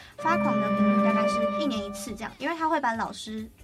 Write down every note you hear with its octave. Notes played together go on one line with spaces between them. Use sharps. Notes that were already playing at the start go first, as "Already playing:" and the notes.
C3 G3 G#3 D5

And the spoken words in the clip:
发狂的频率，大概是一年一次这样，因为他会把老师。